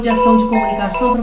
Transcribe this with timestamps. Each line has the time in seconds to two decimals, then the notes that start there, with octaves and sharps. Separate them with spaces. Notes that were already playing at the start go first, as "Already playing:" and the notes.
0.10 B4 B5
0.53 E5 G5 A#5
0.94 B4 B5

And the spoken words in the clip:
de ação de comunicação para